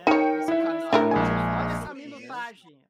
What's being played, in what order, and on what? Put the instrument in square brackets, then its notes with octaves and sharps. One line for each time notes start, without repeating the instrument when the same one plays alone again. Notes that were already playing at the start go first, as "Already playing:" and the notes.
[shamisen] D#4 C#5 [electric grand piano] A#4 G5 C#7
[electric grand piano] E4 E5
[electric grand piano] A2 [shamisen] D4 E4 A#4
[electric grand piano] A#1 G#3 G#5